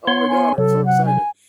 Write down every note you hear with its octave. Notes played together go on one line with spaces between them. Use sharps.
B3 C#5 C6
G#5
C3 F#3 A4
F#5
G#5